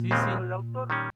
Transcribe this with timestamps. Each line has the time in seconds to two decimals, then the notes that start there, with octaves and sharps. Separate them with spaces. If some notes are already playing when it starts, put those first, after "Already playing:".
Already playing: A#2
0.11 D#2 C#3 F3 G#3 C4
0.90 D#3 G3 C#4